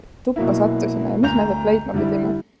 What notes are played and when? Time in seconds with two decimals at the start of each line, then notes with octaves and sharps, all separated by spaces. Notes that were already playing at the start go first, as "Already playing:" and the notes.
0.36 B2 F#3 A#3 E4
1.23 D2 A#5 G6 F7
1.94 D3 G3 D4 E4